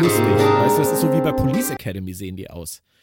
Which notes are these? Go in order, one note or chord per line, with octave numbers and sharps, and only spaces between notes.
G#2 C3 F4
A#3
D4 G#4 A#4 A5
G#3
C4
G4